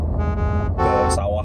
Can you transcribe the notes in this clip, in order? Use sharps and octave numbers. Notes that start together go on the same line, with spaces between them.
G#3
G#3
C4 F#4 A4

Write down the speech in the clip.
Ke sawah